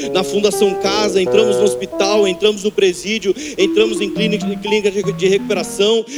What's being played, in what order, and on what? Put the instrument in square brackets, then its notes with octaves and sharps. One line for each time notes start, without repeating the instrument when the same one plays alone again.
[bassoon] C#3
G4
C2
B2
E4
[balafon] E4
F4
D#4
F3
G3
A5
E3
B3
G#3